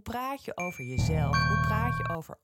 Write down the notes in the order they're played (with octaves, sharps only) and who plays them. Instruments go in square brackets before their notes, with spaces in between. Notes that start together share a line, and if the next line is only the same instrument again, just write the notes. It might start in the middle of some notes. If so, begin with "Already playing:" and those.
[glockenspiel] D7
[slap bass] D#1 C3
[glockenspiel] C#6 G6 D7